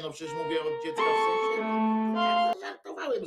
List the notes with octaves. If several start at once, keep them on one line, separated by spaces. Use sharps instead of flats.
A#4
A4 C#6
A3
F5 C6